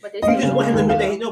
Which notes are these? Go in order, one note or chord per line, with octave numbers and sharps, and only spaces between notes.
D#5
C4 F5
C#3
G#3
D#2
F5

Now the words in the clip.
But You just want him to admit that he though.